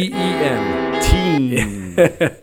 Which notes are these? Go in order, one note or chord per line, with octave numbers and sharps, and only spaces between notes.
E2 C3 E3 G#4
G#4
G#4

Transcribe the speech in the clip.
E E M. Team.